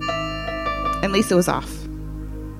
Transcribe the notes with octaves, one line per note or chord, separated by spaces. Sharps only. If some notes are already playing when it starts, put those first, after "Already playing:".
Already playing: D6 A6 D7 F7
E5
E5
D5
D5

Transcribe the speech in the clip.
and Lisa was off